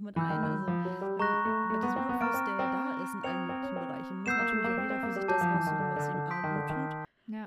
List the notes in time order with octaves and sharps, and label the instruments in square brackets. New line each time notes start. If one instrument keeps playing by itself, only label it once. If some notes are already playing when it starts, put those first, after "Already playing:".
[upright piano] E3 [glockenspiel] B5 E6 G6
[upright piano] D#3
D#3
F3
F#3
G3
[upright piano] G#3 [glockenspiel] A#5 C#6 F#6 A#6
[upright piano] A3
A3
B3
C4
B3
[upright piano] A#3 [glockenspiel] A#5 C#6 F6 A6 D7
[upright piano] C4
C4
[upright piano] C4 [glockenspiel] D#6 G#6 C#7 F7
[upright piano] C4
C#4
C4
[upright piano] B3 [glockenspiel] E6 G6 C7 E7
[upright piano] A#3
A3
A#3
C4
C4
A#3
G3
[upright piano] F#3 [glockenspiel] A5 D6 G6
[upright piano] F3
E3
D#3
D3
D3
D3
[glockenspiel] C6 D#6 G6 B6 D7
[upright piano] D#3
D3
D#3